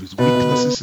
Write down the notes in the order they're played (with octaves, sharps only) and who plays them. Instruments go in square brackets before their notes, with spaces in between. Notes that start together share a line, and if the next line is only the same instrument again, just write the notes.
[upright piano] B2 [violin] B4
[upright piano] B2
B3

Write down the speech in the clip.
his weaknesses